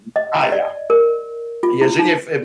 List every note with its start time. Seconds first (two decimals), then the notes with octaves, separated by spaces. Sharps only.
0.16 D#5
0.43 D#5
0.52 D5
0.90 A#4
1.63 F4
1.81 E4
1.99 D#4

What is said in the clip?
a ja. Jerzyniew